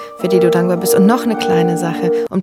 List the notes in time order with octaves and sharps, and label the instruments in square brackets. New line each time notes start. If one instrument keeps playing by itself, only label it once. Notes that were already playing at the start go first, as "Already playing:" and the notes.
Already playing: [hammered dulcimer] D5
A#2 G3 A#3 E5
D3 G3 A#3
G5
D3 G3 A#3 F#5
D3 F#3 A#3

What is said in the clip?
für die du dankbar bist und noch eine kleine Sache und